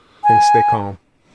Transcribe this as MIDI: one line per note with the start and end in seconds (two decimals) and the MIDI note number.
0.24 0.73 80